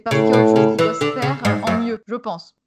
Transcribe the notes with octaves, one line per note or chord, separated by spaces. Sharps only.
A2 C#3
B2
C#3
E3
D3
C#3
G#2
F#2